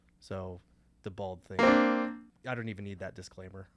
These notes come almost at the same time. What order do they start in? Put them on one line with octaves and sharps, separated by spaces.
A#3 C4 D4